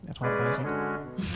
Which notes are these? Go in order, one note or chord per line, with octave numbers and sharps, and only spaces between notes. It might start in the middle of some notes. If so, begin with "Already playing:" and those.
C#3 G#3 C#4 G#4 B4 D5
C#3
D3 G#3 C#4 F#4
B2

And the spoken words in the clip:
Jeg tror det faktisk ikke.